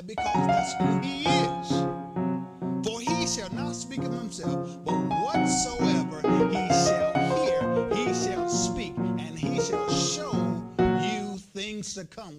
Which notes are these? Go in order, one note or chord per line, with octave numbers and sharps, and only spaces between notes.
F#5
G#5
C#3 F#3 A#5
F5
F#5
C#3 F#3
C#3 F3 G#5
C#3 F3
C3 F#3
C3 F#3
A#2 F3 A#5
A#2 F3
C#3 F3
C#3 F3
C3 D#3 F#3 A#5
G#5
C3 D#3 F#3 F#5
C3 D#3 F#3
C3 D#3 F#3 G#4
A#4
F#5
C#3 F3 F5
D#5
D#5
C#3 F3 F#5
C5
C5
A#2 F3 C5
A#4
G#4
A#2 F3 F#4
F#4
F4
A#2 F#3
A#2 F#3
C#3 F3
A#4
G#4
C#3 F3
A#2 F#3
A#2 F#3 F#4